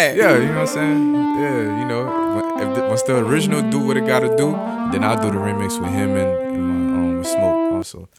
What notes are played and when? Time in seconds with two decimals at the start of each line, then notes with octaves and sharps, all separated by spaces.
0.21 E4
0.33 A3
0.44 A#3
0.56 C4
0.67 D4
1.14 D4
2.08 E4
2.56 C4
3.14 A#3
3.25 A3
3.37 G3
3.49 A3
4.42 G3
4.54 A3
4.66 A#3
4.78 A#3
4.90 C4
5.02 A3
5.13 A3
5.24 G3
5.36 A#3
5.84 C4
7.24 E4